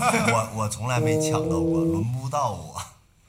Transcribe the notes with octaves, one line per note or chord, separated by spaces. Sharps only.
D#3
E3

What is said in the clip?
我我从来没抢到过，轮不到我。